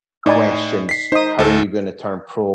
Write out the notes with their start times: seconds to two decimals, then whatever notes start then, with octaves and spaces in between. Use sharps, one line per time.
0.26 A2 D#4 D5 G#5
0.89 B6 C7
1.12 D#4 C5 D#6
1.39 D2 A4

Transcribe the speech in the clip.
questions. How are you going to turn pro?